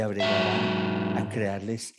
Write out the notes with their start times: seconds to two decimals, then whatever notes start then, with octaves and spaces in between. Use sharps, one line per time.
0.20 G#2 F#3 E5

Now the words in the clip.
a bregar a, a crearles